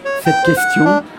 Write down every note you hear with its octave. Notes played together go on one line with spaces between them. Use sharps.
C#5
G5
C5
F#5
D4